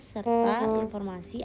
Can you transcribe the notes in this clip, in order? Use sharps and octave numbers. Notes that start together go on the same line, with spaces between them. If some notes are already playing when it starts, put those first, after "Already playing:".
A#3
A3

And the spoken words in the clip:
serta informasi